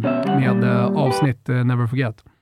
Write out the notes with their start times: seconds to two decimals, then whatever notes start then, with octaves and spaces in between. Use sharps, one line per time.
0.04 B2 C#4 B4 E5
0.24 C#3 G3 B4 F#5
0.42 A#2 G3
1.06 G4 B4